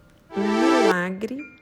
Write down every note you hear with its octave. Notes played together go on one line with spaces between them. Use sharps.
E4 G4 A4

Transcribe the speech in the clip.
um milagre